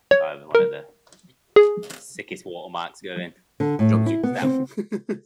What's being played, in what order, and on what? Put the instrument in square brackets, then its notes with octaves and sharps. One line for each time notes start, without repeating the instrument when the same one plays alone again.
[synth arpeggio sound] C#5
A#4
G#4
[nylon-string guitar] D3
A2
E4
B3
C4